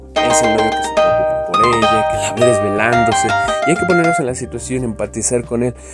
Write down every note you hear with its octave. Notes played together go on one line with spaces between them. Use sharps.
D#4 A#4 D#5 G5 C6
G5 C6
G5 C6
G5 C6
G5
A#5
D#5 G5
D#6
C6
A#5
D#5 G5
G4 D#5
F5 A#5
G5 C6
F5 A#5
D#5 G5
F5
F5
F5
F5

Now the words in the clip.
es el novio que se preocupa por ella, que la ve desvelándose y hay que ponernos en la situación, empatizar con él,